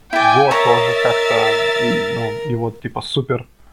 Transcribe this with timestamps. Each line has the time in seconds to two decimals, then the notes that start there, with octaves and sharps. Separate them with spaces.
0.13 E4 D5 G5 G#5
0.51 A#4 C#5 D#5 E5 A#5 A6